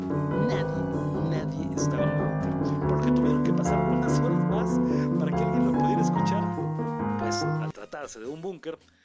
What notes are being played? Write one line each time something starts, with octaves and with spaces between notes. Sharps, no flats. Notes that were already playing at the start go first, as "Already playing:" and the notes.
Already playing: F#2
D3
G#1 B4
G#1
F#2
D3
G#1
G#1
F#2
D3
G#1 D5
G#1
F#2
D3
D2
B3
D3
F3
D2 F5
B3
D3
F3
D2
B3
D3
F3
D2 F5
B3
D3 G#5
F3
G#2 A#5
F4
D#3
A#3
G#2
F4
D#3